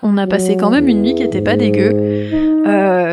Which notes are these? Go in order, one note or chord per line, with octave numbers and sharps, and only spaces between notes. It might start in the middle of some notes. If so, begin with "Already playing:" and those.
F#3
E2
G#2
D#4